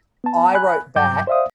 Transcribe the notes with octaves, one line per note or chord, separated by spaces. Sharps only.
B3 A5
G#5 B5 F#6
G2 F#3 G5 D6 G6
C5 D5 E5 F5 D#6